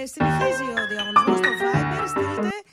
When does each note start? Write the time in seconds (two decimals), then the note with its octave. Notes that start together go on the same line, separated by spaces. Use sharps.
0.20 D#2
0.41 C5
0.77 G#6
0.99 F#7
1.16 D6
1.27 F#3
1.44 A#6
1.60 G4
1.74 D2
1.99 E6
2.16 G2
2.37 G#3